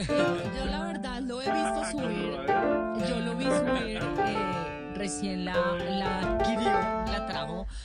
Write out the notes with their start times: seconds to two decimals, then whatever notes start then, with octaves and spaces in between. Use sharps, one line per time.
0.09 D3 D4
0.19 F4
0.27 F3
0.38 F3
0.45 G3
1.46 A3 G4
1.98 F3
2.48 A3 G4
2.56 F4
2.63 D4
2.71 F4
2.99 F3
3.45 C4
3.51 D4
3.67 C4
4.01 D3 F4
4.16 F3 G4
4.27 D3
4.35 A4
4.53 D3
5.54 F3 C5
5.80 G3
6.05 D3 A4
6.22 A3 F4
6.39 A3 G4
6.56 A4
6.65 G4
6.74 A4
6.82 A3
7.07 C4
7.33 A3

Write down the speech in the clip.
Yo, yo la verdad lo he visto subir. Yo lo vi subir eh, recién la, la adquirió, la trajo